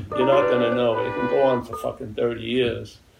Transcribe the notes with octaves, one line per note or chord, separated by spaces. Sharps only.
D4 G4 A4 D5
E4
F#4
B4
C5
C5
D4 G4 B4
A4